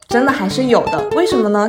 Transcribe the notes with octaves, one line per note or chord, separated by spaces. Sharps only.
G4
D4
D3
C4
A5
G#4
A4
F#4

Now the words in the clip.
真的还是有的，为什么呢？